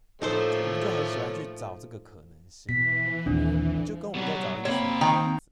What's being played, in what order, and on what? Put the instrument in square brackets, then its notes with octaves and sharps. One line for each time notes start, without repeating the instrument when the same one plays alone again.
[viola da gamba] A2 F3 [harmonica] A3 A#3 C#5 [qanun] D#4 A4 C5
[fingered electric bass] B2 [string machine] E3 [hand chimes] B6
[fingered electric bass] A#1 D#2 [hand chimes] C4 D4
[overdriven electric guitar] B2 G3 [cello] F#3
[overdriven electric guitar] C3 B4 [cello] A#3 [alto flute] C4 [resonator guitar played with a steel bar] C#5
[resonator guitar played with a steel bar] D#3 G5 A#5